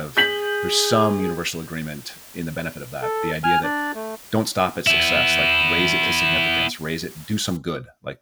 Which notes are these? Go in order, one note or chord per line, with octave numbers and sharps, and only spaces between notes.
G#4 G6 B6 F#7
A4
G#5 F6
D4 D5
A3
B3 E4